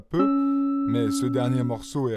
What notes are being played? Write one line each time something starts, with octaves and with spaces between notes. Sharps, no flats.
C#4 E6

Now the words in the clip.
peu, mais ce dernier morceau est